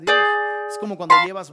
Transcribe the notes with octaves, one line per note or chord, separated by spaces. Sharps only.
G#4 D5 G6
F5 A5 B5 C6